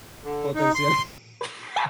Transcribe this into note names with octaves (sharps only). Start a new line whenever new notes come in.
D3
D#4
C6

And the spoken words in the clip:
potenciales que